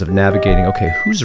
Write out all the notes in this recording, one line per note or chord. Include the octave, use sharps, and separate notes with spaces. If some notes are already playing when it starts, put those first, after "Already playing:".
G4
D#5
F#5
B6